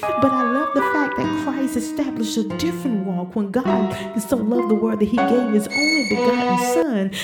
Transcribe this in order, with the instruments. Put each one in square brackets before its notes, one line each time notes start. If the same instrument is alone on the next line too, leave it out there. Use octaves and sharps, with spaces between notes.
[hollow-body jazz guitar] D#5 G#5 [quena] D6
[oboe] C#5
[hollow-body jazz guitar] G4 B5 [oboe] B4
[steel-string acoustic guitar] D#4
F3
[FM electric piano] G3 [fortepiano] F#4 E5 A#5
[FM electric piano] F4 C6
[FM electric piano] G#3 C#4 [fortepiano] C#5 F#5
[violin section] C#7
B3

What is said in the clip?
But I love the fact that Christ established a different walk when God so loved the world that he gave his only begotten son.